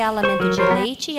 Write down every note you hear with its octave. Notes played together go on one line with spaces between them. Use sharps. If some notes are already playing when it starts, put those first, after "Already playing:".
C5 C#6
F#3 A#4
F#3 G3 A#4 C5 C#5
B3 G4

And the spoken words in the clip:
alimenta de leite